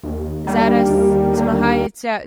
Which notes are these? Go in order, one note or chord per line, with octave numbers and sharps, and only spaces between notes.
D#2
D3 G3 A#3
D#2
D3 G3 A#3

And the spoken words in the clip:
зараз змагаються,